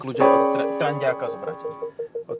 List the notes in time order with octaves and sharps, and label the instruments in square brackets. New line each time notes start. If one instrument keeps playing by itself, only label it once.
[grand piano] C#4 G#4 C#5 D5 G5 B5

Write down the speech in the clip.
kľúč aj od tra- trandiáka zobrať. Od